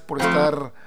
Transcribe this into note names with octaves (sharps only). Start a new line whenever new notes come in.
F2 F3 A3 C4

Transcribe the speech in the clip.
por estar